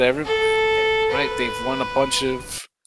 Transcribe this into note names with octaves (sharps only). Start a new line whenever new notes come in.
A4
B4